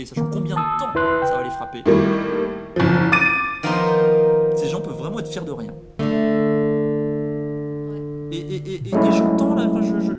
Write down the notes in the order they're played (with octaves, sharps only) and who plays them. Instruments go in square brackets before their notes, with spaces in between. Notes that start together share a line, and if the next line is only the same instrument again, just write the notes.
[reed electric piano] D#3 A#3
A5 D#6 E6
D#2 E4 B4 C6 F#6
G5
[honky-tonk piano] A2 D#3 G3 A#3
F#1 F3
D6 A6 D#7
[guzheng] D#3 F3 A#3 B3 D#4 C5
[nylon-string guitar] D3 A3
[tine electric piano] F#3 G#3 A3 C#4 E4